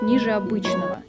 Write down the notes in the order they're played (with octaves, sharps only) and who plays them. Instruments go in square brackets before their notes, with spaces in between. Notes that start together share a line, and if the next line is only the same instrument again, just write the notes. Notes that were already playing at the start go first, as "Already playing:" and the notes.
Already playing: [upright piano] B4
[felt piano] G#3
A#3
F#3
[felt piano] F#3 [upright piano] C#5